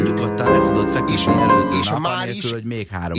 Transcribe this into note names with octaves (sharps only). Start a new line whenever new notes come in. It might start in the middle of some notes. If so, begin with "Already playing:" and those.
Already playing: G#2 E3 G#3
C#2 C#3 E3 G3 C5 C6
F2 C#3 F#3 A#3 D4 C6
B5
C5 C6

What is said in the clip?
Igen, nyugodtan le tudod feküdni és, előző és nap, már anélkül, is, hogy még három